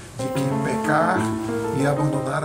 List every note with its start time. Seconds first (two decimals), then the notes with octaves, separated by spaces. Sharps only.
0.19 C4
0.35 C#3
0.52 A3
0.68 A3
0.84 D#4
1.00 A3
1.16 A2
1.32 A2
1.48 A#3
1.64 A4
1.80 C4
1.96 D#4
2.13 C4